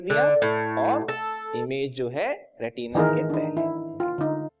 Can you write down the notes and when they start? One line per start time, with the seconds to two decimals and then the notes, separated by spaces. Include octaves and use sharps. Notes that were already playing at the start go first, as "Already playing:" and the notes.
0.10 D3
0.42 A2
1.08 A4
2.95 D#3 E3 D#4 G#4 A#4
3.30 D4 D#4
3.57 E4
4.00 F4
4.18 D3 D#4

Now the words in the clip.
दिया और इमेज जो है रेटिना के पहले बन गई।